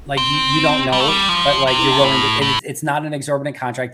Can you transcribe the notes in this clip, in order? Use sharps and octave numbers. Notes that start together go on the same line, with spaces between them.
C4
G3
A3
G3
F3
C3
A2
A2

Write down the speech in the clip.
Like you you don't know, but like you're yeah. willing to. It, it's not an exorbitant contract.